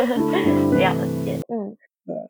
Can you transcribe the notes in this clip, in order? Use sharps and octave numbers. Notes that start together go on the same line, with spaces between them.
D3 A3 E4
G2 D3 G3 C4 E4
C3 E3 A3 B4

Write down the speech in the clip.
了解，嗯，对。